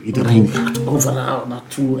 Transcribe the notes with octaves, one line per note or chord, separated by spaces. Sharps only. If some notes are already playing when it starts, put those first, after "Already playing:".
C3 C5
C3 A#4
A#3 G4
C3 A#4
C3 D5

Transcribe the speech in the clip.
Iedereen gaat overal naartoe.